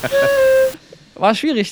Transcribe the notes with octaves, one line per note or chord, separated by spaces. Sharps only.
C#5
C5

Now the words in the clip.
war schwierig.